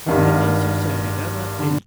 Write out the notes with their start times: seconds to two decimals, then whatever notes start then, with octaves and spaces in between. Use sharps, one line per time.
0.06 G#1 G2 D#3
1.59 D3